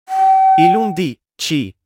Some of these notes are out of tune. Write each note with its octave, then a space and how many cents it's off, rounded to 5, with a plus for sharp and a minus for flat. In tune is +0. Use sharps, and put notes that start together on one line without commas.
G5 -35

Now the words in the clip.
Il lundi, c.